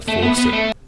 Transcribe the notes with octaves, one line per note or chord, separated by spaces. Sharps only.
A3
B3
B3
A3